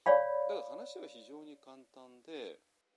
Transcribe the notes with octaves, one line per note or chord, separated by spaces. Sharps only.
C#5 D5 F5 B5